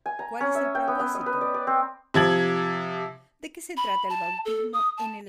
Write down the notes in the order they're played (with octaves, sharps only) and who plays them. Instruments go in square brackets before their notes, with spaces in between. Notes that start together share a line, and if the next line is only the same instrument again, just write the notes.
[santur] G#5
A#5
C#4
E5
G5
B3
B3
D#5
B4
D5
D5
C4
[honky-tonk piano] C3 F3 G#6 F#7
[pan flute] B5
A5
A4
D#6
A5